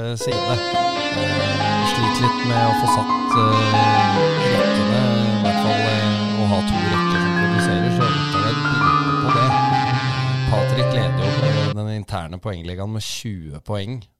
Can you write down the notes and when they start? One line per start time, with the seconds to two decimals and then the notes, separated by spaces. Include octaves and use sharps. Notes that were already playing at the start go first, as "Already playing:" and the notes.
0.20 B4
0.31 F4 C5
0.53 F4 D5
0.74 F4 F5
0.96 D4 D5
1.17 D4 C5
1.31 C5
1.39 C4 D5
1.60 G#3 G#5
1.81 B3 C6
2.03 B3 B5
2.24 B5
2.56 G#5
2.88 B5
3.09 C6
3.31 D6
3.52 C4 C6
3.73 B3 G#5
3.95 G3 G5
4.16 D#3 B4
4.37 G3 B4
4.55 C5
4.59 G#3 D5
5.44 G#3 F5
5.56 G5
5.66 B3 F5
5.87 G#3
6.72 F3 G5
6.94 D6
7.15 G6
7.36 G#6
7.59 G6
8.00 D3 D#6
8.33 D#6
8.65 F6
8.81 D6
8.86 D#6
9.08 D#6
9.29 C3 D6
9.50 C3 G#5
9.71 C3 G5
9.85 B2
9.93 C3
10.57 C5
10.79 D5
10.99 C5
11.21 D3 D5
11.42 D3 C5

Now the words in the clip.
side Sliter litt med å få satt rekkene, i hvert fall å ha to rekker som produserer, så oppdaga jeg et bilde på det. Uh, Patrick leder jo eh, den interne poengligaen med 20 poeng